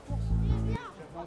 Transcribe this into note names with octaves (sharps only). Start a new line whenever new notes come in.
A1
A1
A1